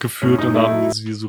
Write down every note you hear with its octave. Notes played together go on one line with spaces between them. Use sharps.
A2 C#4
A2 D#4
A3 E4
F#3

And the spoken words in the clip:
geführt und haben wir so